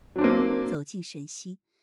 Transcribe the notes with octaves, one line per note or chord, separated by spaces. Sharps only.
F#3 A#3 C4 D4